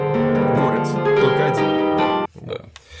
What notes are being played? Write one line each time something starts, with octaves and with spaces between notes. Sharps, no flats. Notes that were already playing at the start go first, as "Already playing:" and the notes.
Already playing: D3 G#4 A#4 C5
D#2
G2
F3
D3
F3
G#4
G2 G4 A#4
G2
G2 D#4 G4
G2
F3 D4